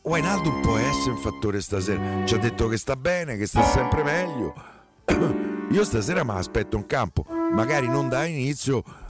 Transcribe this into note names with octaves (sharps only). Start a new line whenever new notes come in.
C#2 C6
G2 F#4
G#3 A#3 B3 C#4 D4
G3 A3 D4 D#4 F4 F#4
E4